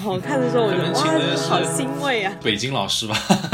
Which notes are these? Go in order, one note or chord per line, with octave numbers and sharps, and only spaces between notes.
C#3 E3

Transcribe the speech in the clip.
我看的时候我觉得哇，真的好欣慰啊！北京老师吧。